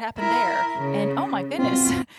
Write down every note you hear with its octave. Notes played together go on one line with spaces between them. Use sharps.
E4 A#4
C#3
B2 C4 F4